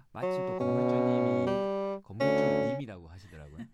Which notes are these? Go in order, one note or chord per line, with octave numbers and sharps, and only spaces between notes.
F#3
B2 C#4
G3
D2 C#4